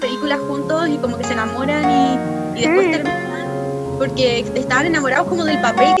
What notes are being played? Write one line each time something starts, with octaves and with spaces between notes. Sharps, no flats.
G#3 C5
C#4
C#3
F3
A#3
F#2
A#3 G#4
C#4
F3
A#3 F#4
D#4
D#3
F#3
A#3
C#3
F#3 F4
C4
C#3
C#3
F1
D#2
G#3
C#4
C#3
F#3
C#4
G#2
F#3 F4
A#3
F#4